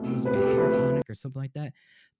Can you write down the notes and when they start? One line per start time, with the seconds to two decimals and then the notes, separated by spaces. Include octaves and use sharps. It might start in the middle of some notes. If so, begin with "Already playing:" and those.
Already playing: C2 B2 A3
0.25 B4
0.35 G4
0.47 A4
0.57 D2 C3 F3 A3 B4